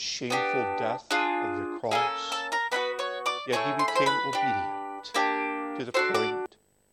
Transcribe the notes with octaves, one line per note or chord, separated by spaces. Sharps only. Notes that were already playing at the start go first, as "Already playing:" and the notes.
B3 D4 G4
D4 F4 G#4
A#3 C#4 G#4 A4 G#5
A4 A5
A#4 A#5
B3 D4 F#4 B4 B5
C#5 C#6
D5 D6
A3 C4 E4 G#4 C#5 C#6
C6
B5
C5 C6
B4 B5
D4 G4
A#3 D4 G4
D4 F#4 A4 C5 C6
D5 D6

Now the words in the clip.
shameful death of the cross, yet he became obedient to the point